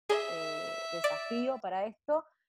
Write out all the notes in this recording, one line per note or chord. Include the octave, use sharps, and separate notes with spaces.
G#4 E5
D5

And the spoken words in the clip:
eh, desafío para esto,